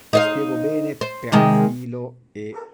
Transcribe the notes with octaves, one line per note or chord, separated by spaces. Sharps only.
D#4 C5 F5
C5
C3 D#3 G#3